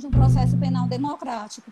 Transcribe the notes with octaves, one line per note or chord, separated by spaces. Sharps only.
B2 F3